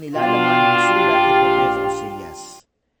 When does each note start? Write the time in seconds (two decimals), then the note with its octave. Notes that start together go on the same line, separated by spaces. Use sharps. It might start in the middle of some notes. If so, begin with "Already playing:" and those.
0.15 B2 D4 F4 F#4 G5
0.92 A#1 G4